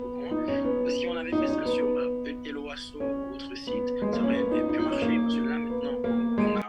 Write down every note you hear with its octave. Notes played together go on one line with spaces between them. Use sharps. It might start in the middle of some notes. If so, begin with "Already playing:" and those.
Already playing: B3
D#4
C#4
B3
D#4
C#4
D#4
B3
C#4
B3
G#3
A#3
C#4
B3
D#4
D#4
D#4
C#4
A#3
B3
A#3
G#3